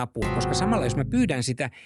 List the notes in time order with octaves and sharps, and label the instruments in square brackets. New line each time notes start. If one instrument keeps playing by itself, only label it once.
[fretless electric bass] G#1 [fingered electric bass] C3 G#3 [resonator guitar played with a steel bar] F3 F#3 [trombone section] B3 C4 F#4